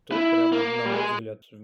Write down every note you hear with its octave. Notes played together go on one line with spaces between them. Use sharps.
E4
A#3
G3
G#3